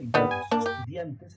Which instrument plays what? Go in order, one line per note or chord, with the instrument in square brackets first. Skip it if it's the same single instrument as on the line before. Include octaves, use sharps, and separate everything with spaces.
[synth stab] A#2 D3 D#3 [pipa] G3 B3
[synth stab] G#5
[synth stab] A#3 [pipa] D4
[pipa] G4